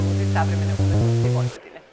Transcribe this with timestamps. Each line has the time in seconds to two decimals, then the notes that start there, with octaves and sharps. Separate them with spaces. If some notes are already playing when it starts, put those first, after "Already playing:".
Already playing: G2
0.79 G2
0.94 G#2
1.01 A#2
1.24 B2